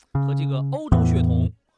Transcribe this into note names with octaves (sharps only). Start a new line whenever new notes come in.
C#3
E2 A2 E3 B3